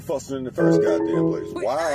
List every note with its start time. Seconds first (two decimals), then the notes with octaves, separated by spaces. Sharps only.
0.60 E3 A4 C#5
0.73 G#4
0.87 E4
1.00 E4
1.13 E3 F#4